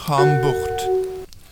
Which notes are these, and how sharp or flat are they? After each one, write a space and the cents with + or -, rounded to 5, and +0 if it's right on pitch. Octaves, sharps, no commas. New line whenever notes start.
F#4 +20 A#4 -40 F#5 +0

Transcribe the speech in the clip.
ham bort.